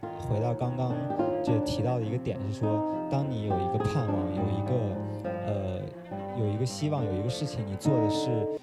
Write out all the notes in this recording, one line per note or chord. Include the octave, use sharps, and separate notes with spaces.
D#3 F4
D#2
D#2
D#3 D4
G4
D#2 F4
D#2 D4
F3
C3
C3
C3 D#4
F3
F2
F3 G4
G#2 G#4
F3 D4
G#2 G3
F3
G#2
G2 F3
F3
F3
G2 G3
G2
G2
D3 D4
F3
D2
D3 D#4
D3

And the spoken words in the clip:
回到刚刚就提到的一个点是说，当你有一个盼望，有一个呃有一个希望，有一个事情你做的是